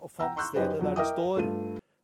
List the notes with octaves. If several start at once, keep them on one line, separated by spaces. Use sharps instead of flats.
F#5 G5 A#5 E6
A#5 C6 C#6 E6 F#6 G6
F#2 D#4 G4 B4 C5
F2 F#3
A#4 D#5 E5 G5 D6 D#6
G2 A3 F4 D#7